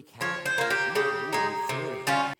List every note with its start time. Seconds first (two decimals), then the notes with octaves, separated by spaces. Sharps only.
0.21 F3 C#5
0.46 C5
0.58 A#3 F4
0.70 G4
0.95 C#3 G4
1.33 G#3 D#4
1.69 C3
2.07 G3 C#4 F4